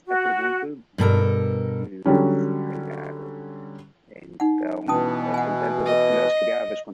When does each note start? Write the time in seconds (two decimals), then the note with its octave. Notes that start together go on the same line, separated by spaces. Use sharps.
0.06 F#4
0.98 G2 B2 A4 A#4
2.06 D3 F#3 G3 C#4
4.40 D#4 F#5
4.88 B2 E3 B3 C#4 A5 D#6
5.34 F#5 G#5
5.85 D#5